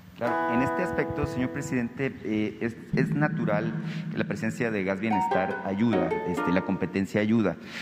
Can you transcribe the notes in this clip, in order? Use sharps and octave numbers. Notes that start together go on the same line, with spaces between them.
E3 B3 B4 C#6
D#3 E3 G3 A3
F#5 A#5
G4 C5 E5
B4
D#4 F#4 C#5 D#5
A4
D4 F4 A#4 D#5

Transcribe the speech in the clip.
Claro, en este aspecto, señor presidente, eh, es, natural que la presencia de gas bienestar ayuda, este, la competencia ayuda.